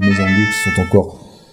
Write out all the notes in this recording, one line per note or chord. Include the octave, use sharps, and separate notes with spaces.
D#5
A4
E5
A4